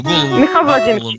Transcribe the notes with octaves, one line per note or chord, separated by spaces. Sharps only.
D#4
F#4
E5